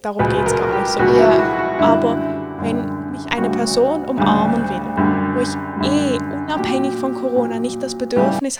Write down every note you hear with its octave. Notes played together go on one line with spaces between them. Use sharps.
C#2 B2 F#3 B4
A#4
G4
C#2 B2 F#3 F#4
E4
F#4
F#4
F#2 D3 G3 E4
F#2 D3 G3
D2 C#3 G3 F#4
D2 C#3 G3
F#2 D3 G3
F#2 D3 G3
A#2 F#3 G4
A#2 F#3
C#3 E3 G3 G4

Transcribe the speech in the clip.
darum geht es gar nicht so. Ja. Aber wenn mich eine Person umarmen will, wo ich eh unabhängig von Corona nicht das Bedürfnis